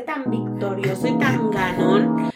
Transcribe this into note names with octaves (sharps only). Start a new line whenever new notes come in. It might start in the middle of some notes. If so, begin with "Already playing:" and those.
B2 G#3 B3 D#4
C#3 E3 A#3 D#4
C#3 E3 A#3 D#4